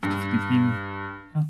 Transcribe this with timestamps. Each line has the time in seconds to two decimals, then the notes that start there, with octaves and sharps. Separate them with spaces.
0.03 G2